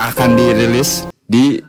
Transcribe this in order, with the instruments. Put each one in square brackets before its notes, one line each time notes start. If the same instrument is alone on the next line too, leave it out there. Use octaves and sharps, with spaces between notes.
[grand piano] E2 C#3 F3 C5